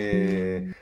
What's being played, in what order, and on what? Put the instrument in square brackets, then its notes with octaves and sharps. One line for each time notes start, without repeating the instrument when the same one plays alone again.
[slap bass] F#3